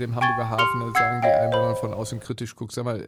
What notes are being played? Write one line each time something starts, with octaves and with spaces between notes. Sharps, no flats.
G5 G#5 C#6 G#6 A6 G7
G4 C6 F6 C#7 F7 G7
F#5 E6 G#6 C7
C#5 D#5 F5 G5
C5 B5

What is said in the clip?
dem Hamburger Hafen, da sagen die einem, wenn man von außen kritisch guckt, sag mal,